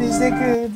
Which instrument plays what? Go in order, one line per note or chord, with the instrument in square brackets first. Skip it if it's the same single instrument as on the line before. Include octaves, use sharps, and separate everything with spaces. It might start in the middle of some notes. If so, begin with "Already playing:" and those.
Already playing: [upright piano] A1 G2 D3
[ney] F5
F5
G5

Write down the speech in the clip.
is the good,